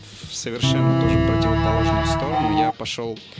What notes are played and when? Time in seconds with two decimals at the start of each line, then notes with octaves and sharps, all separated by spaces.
0.63 C3 E3
1.04 D1
2.31 D#3